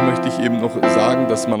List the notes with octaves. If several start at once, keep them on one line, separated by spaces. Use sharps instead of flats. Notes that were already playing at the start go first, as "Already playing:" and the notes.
Already playing: F3 C4 E4 E5 G5
F3 C4 E4